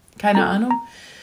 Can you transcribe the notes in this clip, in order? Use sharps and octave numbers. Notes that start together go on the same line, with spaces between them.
C4 F4 A4 A#5
A#5